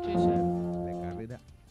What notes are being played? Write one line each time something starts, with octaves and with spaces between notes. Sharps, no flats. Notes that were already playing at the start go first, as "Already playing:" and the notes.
Already playing: F4
F2 F3